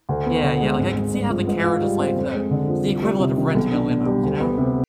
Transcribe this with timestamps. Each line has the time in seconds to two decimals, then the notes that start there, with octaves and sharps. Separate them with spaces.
0.09 D2
0.26 B3
0.43 D3
0.61 G#3
0.78 G#1
0.95 G#3
1.12 G2
1.30 F3
1.47 G#2
1.64 F4
1.82 G3
1.99 C4
2.16 F2
2.34 G#3
2.51 D3
2.68 F3
2.85 C2
3.02 G3
3.20 C3
3.37 D#3
3.54 B1
3.72 D4
3.89 B2
4.06 G3
4.23 D2
4.40 B3
4.57 C3